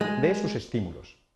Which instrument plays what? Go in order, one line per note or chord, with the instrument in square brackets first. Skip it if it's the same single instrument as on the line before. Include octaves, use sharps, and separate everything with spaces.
[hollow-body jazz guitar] G#3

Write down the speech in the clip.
de sus estímulos.